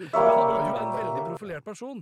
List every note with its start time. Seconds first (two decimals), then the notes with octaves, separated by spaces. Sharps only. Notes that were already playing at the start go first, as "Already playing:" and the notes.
0.13 G3 A#3 C#5 E5